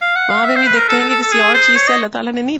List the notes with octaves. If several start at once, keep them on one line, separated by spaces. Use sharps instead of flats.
F5
F#5
F5
E5
C5
B4
A#4
A4
A4
A4
A4
G#4
C5
C#5
D#5